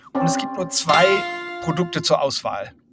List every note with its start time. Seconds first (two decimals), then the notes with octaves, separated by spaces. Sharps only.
0.15 C4 C#4 D5
0.89 F4 F5